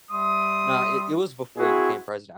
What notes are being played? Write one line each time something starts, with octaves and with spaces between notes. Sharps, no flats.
G3 E5 C6 D#6
C4 E4 F#4 G#4